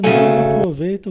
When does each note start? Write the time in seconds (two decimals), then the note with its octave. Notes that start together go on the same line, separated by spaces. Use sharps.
0.03 D2 C#3 F#3 A3 G#5